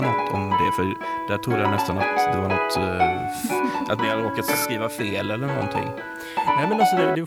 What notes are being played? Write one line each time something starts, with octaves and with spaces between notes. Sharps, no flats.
D4 G#4 B4 E5
G#5
G#5
E4 A4 B5
E4 B4
C#4 F#4
B5
A5
D4 G#4 B4 G#5
F#5
E4 G#4 B4 G#5
G#5
D4 F#4 A4 F#5
D4 F#4 B4 G#5
A5
C#4 E4 B4 B5
D4 A4
E4 B4
C#4 G#4 B4 A5
G#5
A5
E4 B4
A5
D4 A4 B5
A5
G#5
F#5
C#4 F#4 B4 E5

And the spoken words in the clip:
något om det? För där trodde jag nästan att det var något, eh, att ni hade råkat skriva fel eller någonting. Nej men alltså det, det